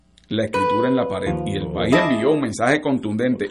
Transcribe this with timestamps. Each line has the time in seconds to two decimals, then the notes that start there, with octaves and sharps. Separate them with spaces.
0.54 B4
1.26 D#2 F3
1.92 E4 G#4 D#5 A5 D6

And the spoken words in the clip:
la escritura en la pared. Y el país envió un mensaje contundente.